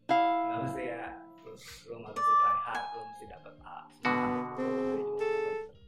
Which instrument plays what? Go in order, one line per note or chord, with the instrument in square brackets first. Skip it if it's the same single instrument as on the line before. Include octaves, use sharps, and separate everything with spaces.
[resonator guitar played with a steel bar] E4 F5
[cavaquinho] D5
G#5
[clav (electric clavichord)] B2 D3 F#4 [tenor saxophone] B3
[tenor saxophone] C4 [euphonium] G#4
[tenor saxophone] A4